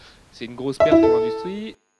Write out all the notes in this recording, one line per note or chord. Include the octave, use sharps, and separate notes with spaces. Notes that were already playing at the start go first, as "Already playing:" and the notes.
E5
E4
A4